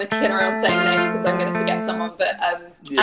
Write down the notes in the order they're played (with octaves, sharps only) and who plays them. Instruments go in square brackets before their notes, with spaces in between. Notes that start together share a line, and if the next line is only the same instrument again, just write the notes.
[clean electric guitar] A3
A3
[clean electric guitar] F3 [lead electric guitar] F4
[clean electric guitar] A3
F3
A3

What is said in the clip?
to kid around saying names because I'm going to forget someone. But um, yeah.